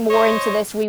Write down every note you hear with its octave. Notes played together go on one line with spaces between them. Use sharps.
C5 C#5 D#5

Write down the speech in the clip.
more into this, we